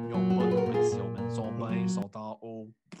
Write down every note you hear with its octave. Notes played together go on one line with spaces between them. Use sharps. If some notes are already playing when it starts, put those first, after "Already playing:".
Already playing: A#2
F#3
F#4
A#2 F4 G#4
B4
F#4 A#4
A#2
F4 G#4
A#2
A#2
A#2
F#3